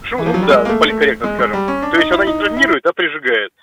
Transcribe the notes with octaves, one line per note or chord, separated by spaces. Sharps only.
E3
F3
F#3
G3
G#3
A#3
A3
A3
G#3
G#3
G3
C#4
D4
D#4
E4
D#4
E4